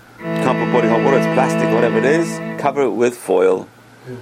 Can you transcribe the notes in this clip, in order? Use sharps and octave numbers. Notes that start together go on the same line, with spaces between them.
E3 A3